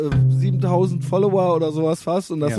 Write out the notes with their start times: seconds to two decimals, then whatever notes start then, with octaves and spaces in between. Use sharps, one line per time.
0.12 C3 D#3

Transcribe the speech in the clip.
7000 Follower oder sowas fast und das Ja.